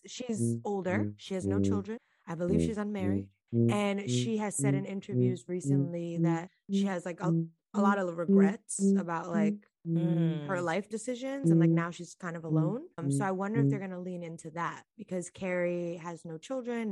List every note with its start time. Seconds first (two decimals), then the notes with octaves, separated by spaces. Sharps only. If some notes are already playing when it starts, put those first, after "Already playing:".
0.38 A#2
0.90 G#2
1.43 G2
2.48 E2
3.01 G2
3.53 A#2
4.07 B2
4.59 C#3
5.12 B2
5.65 C#3
6.18 E3
6.70 G3
7.23 E3
7.76 G#3
8.29 G3
8.81 G3
9.34 G#3
9.87 E3
11.44 E3
12.50 D#3
13.03 C#3
13.56 C#3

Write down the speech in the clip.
She's older. She has no children. I believe she's unmarried. And she has said in interviews recently that she has like a, a lot of regrets about like Mm. her life decisions and like now she's kind of alone. Um, so I wonder if they're gonna lean into that because Carrie has no children